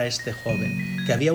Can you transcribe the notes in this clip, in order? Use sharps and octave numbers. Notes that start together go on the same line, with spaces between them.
A#6
C#3 F#3 A#3 D#7
B6
G#6